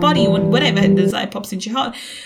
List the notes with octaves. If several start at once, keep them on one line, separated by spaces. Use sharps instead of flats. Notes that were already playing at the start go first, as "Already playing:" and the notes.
Already playing: F3
E3 G3
E3
E3
G3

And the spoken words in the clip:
body, whatever the desire pops into your heart.